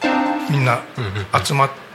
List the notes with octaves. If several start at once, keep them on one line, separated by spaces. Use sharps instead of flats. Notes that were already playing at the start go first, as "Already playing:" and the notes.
C4 D4 D#4 C5 F5 A5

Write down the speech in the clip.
みんな集まっ